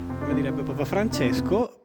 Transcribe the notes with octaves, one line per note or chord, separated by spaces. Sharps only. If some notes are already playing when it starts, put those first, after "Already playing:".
Already playing: F2
C3 C4
D4
D#3 C4
D#3
C3
F2
C3 D4
C4
F2 B3